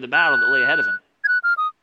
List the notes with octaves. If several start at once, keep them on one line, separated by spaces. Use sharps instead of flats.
F#6
G#6
F#6
F6
D#6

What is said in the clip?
the battle that lay ahead of him.